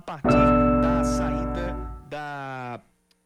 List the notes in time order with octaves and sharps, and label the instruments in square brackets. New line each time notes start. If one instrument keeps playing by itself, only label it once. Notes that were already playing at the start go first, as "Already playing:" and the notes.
[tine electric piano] A1 E6 [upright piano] B2 D3 D4